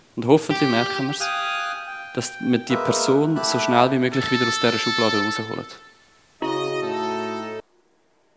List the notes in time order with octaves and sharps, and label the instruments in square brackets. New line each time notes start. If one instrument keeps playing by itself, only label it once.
[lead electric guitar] G4
[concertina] F5 G5 G#5 D#6 F6 F#6
G5
G#3 A#3 A#4 B4 E5
A3 E4 G4 A5 B5 F#6
[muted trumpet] A4
[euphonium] C#3 [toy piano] E4 [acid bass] F#4 [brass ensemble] D#5
[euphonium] A2 [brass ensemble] D#4 A4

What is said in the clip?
und hoffentlich merken wir es, dass wir die Person so schnell wie möglich wieder aus dieser Schublade rausholen.